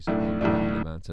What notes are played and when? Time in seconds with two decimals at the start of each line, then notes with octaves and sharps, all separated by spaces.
0.07 B1 A2 A3 D4
0.41 B1 A2 A3 D4